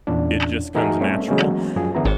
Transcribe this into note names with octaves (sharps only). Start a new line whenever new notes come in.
E2 A#2 C#4 D4
E3 A3 D#4 F#4 G#4 A#4
G3 A3 C4 C#4 G4
E3 F#3 G#3 A#3 B3 C#4
F#2 F3 G#4
D3 E3 B3 E4 A#5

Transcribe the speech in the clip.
it just comes natural.